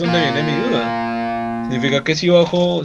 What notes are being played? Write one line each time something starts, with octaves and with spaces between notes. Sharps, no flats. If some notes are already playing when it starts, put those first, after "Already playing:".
A#3 F4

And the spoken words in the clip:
donde viene mi duda. Significa que si bajo,